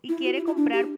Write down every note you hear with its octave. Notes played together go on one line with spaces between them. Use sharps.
E4
F#4
E4
E4
D4
G4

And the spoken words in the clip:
y quiere comprar